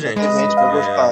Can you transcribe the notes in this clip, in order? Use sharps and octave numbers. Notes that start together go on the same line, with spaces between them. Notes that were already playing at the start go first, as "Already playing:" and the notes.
G#3 B4 D#5
F5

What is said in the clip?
gente, Muita assim, gente vai também, gostar.